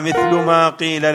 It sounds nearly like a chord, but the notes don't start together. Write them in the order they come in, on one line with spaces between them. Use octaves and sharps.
F#5 A#4 F4